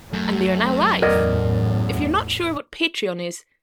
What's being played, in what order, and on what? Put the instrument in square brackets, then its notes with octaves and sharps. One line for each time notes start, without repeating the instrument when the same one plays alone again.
[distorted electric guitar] F#2 [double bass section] A3
[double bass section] E2 A2 [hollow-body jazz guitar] A#4 D5 D#5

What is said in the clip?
and they are now live. If you're not sure what Patreon is,